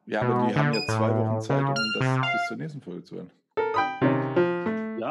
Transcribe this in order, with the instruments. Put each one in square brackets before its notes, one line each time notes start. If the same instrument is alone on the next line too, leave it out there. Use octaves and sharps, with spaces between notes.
[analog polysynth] B2
D3
D#7
A2
C#3
F6
C3
F5
[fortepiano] A4 A#4
G5 B5 D#6
C3 D#3 C#4
F3
A3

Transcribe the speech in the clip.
Ja, aber die haben ja zwei Wochen Zeit, um das bis zur nächsten Folge zu hören. Ja,